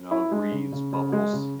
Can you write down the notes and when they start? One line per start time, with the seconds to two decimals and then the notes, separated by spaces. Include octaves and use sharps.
0.11 E4
0.31 G#3
0.51 C#3
0.72 C#3
0.92 C#3
1.12 G#3
1.33 C#3